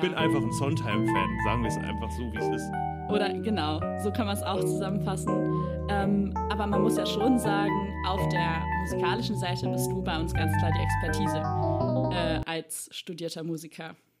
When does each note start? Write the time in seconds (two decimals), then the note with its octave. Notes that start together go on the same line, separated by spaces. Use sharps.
0.19 B1 A2 E3 B5
0.91 B1 A2 E3 C6
1.08 A5
1.16 B5
1.39 A5
1.64 D#2 D#3 G3 A5
2.36 D#2 D#3 G3 G5
2.73 F#5
3.09 F#2 F#3
3.82 F#2 F#3 D#5
4.55 D#2 D#3 F#3
5.27 D#2 D#3 F#3 C5
5.99 D#2 D#3 F#3
6.36 A4
6.72 D#2 D#3 F#3 C5
6.97 D#5
7.20 G5
7.44 D#2 D#3 F#3 A5
7.68 B5
8.17 D#2 D#3 F#3 B5
8.36 A5
8.54 B5
8.72 A5
8.90 C2 B2 F#3
9.63 C2 B2 F#3
10.35 G1 G2 D#3 G5
10.53 A5
10.72 B5
10.89 A5
11.08 G1 G2 D#3 G5
11.26 D#5
11.44 F#4
11.62 E4
11.80 B1 B2 G3 E4
11.88 D#4
11.96 C4
12.04 D#4
12.16 D#4